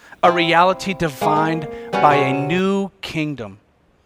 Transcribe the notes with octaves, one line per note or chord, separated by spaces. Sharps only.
C4 E4
G#3 A#3
A#3
G3 B3 C#4 F#4
C3 C#4 C#5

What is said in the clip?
a reality defined by a new kingdom.